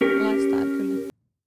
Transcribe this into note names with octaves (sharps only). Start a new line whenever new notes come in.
C#4 G4 A#4